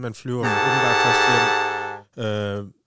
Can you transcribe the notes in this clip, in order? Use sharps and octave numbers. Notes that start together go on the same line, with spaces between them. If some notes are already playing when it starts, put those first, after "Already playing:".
G#2 G4 A4 F#5 A5